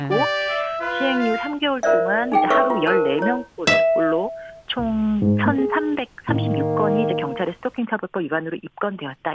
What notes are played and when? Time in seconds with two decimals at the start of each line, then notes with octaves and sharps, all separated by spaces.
0.12 G4 D5
0.49 E5
0.81 F4 B4
1.19 F5
1.83 F4 A#4 C5 D5 E5
2.32 D#4 G#4 G5
2.50 A4 B4 C#5 E5 C#6 E6
2.70 F4
2.87 A#4 C5 A5
3.19 E4 C#5
3.67 E5
4.79 C2
5.22 G#2
5.46 A#3
5.58 G#4
6.29 A2 D#3 A#3